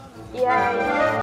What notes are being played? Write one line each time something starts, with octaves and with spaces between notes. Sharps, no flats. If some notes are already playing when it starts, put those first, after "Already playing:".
A2
A2
A2
F5
G3 G5
A2
G5
D4 F5
A2 D#5